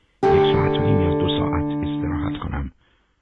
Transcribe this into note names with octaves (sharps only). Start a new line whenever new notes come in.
D3 A3 G4